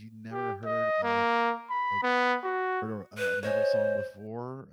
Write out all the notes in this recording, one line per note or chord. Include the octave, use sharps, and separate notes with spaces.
G4
D#5
A#3
B5
B3
F#4
B4
C5 C#5 D#5 G#5